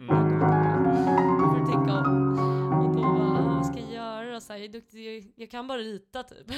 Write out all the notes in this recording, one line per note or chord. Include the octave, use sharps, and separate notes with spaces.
G#1 G#2 D#3 F#3
G#1 G#2 D#3 F#3 F#5
G#5
G#5
F2 C#3 F#3
F5
F#5
F2 C#3 F#3 G#5
A#5
C6
C#2 C3 D#3 C#6
C#2 C3 D#3
F6
C#2 C#3 F#3 D#6
C#2 C#3 F#3 C#6
F2 D#3 F#3
F2 D#3 F#3 C6
D#2 C#3 F3